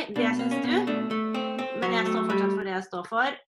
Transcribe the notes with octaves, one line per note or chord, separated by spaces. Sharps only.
B2 D4
A#3
C#4
B2
A3 D4
A3
C4
C4
F#3
A3
G3